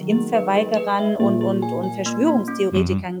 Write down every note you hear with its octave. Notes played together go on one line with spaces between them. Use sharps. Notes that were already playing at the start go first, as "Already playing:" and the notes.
Already playing: D#3 F#3
G#4
B4
G#4
B4
E5
A#2 G#4
G#4
G#5
G#5
A#3
A#3
C#4